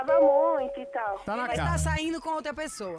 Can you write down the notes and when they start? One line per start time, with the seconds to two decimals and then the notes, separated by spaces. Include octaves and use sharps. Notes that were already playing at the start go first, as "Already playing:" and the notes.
0.08 C#5
0.22 G5
1.52 D#2 D#3 D#5